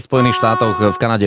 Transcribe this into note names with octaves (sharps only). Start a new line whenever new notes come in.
F#4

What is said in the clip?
v Spojených štátoch, v Kanade